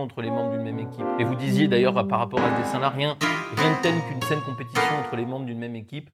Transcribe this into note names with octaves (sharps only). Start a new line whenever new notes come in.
C#4
B2 D3
A#3 C4 D4 F4 G4 C5
G3
E2 D3 E3 G3 G#3 C4
E4 F4 G4 D#5 E5
B3 C4 E4
A#2 A#5
C#5
A#3 B3 F4 A4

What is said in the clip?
entre les membres d'une même équipe. Et vous disiez d'ailleurs par rapport à ce dessin-là, rien, rien de tel qu'une saine compétition entre les membres d'une même équipe.